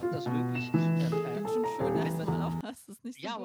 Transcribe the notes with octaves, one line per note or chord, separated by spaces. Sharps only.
F4
B2
E7
E3
G#4
A4
A#5
D#1
E3
E2